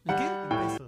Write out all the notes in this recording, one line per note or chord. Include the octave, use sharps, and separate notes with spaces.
G3 F#5
A2 G5